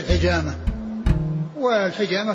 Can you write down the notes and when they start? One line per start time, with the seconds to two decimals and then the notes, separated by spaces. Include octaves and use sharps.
0.10 E2
0.67 A3
1.06 D#3 F3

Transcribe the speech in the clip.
الحجامة والحجامة